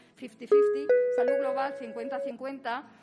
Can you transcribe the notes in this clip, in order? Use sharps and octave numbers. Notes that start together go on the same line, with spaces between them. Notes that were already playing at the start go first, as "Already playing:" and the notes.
G#4
B4
B4
C#5